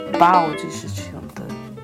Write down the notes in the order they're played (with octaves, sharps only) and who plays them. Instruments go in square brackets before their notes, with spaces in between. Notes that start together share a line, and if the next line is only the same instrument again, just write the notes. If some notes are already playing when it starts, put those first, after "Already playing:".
Already playing: [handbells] B4
[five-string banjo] D4 [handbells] E4
[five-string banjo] D4 [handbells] B4
[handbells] G4